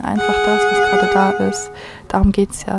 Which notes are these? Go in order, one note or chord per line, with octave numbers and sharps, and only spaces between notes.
G#4 F#5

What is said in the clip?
Einfach das, was gerade da ist. Darum geht es ja.